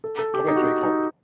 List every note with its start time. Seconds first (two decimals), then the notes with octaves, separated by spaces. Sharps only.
0.04 A4
0.19 A4
0.34 G4
0.48 D#4
0.56 F#4
0.63 D#4
0.83 D#4